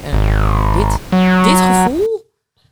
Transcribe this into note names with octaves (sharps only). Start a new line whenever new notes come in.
G#1
F#3